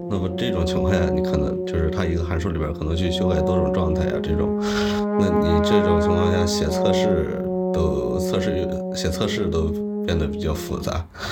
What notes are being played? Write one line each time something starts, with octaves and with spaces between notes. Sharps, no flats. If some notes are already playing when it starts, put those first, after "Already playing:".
Already playing: F3
F#3
F#3
F3
F#3
G#3
F#3
F#3
F#3
G#3
F3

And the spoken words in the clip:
那么这种情况下，你可能就是它一个函数里边可能去修改多种状态啊，这种，那你这种情况下写测试都测试写测试都变得比较复杂，